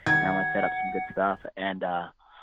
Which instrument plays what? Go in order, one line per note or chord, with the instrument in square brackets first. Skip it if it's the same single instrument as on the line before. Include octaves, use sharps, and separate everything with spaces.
[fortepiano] D#3 G3 [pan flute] F#5 [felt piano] G#6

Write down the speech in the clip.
and I want to set up some good stuff and uh,